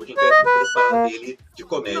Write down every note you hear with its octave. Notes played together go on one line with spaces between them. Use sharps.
C#5
D#5
B4
F#6
B4
A#3